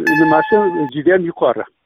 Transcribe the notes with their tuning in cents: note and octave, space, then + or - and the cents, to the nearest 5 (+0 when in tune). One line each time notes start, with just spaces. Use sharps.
A5 -30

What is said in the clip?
nimasi judayam yuqori.